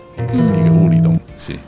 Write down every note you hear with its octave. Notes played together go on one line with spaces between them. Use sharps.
A#2
A#2
E3
G#2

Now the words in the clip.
一个一个物理东西。